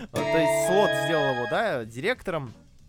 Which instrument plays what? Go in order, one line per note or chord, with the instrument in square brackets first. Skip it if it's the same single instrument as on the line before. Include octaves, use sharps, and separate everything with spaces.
[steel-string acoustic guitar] D3 E4 [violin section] A#5 C7
[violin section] D#5 G#5 G#6